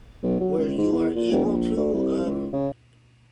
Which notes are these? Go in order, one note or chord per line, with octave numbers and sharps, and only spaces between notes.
B1
F#3
C#2
G#2
E2
A#2
E1
A#1
D2
C2
C#2
C#3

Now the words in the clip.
where you are able to, um,